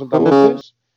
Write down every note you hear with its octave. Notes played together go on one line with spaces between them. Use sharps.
D#3
E2
E3
C#3